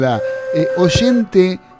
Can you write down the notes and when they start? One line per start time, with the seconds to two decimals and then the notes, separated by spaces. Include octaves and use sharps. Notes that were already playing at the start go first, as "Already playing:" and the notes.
0.11 D5
0.15 C5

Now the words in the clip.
la eh, oyente